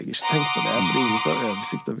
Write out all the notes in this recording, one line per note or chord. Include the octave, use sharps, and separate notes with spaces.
F#5 A#5 C6 D6 D#6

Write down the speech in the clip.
jeg har ikke tenkt på det, for det er ingen som har oversikt over